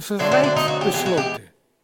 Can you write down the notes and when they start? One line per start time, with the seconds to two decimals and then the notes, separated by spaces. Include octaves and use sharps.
0.19 D3 F#3 A3 C4 D4
0.32 D4
0.44 D4
0.56 D#4
0.68 F#4
0.81 G4
0.93 E3 G#3 B3 G4
1.06 F#4
1.17 G4